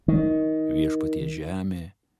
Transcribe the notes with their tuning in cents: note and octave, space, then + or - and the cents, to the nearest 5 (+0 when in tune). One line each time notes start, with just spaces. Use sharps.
D#3 +15